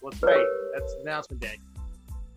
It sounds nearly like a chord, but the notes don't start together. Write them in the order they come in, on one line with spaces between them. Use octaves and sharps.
B4 C#5 A#4 G4